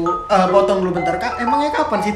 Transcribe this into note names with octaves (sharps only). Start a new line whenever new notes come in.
D#6
F#4
F#5
A#4
A5
G#5